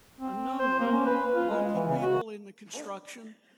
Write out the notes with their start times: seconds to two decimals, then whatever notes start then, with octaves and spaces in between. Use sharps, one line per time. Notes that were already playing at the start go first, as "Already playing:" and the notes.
0.20 C4
0.59 C5
0.80 A#3
0.92 C#4
1.05 B4
1.33 F4
1.50 G#3
1.74 E3
1.88 C#3
2.02 F#4